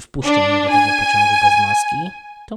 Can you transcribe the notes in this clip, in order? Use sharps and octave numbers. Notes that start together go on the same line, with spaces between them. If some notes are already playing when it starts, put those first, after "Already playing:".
D4
G#5